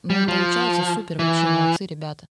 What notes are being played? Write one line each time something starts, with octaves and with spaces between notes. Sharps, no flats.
G3
F3
E3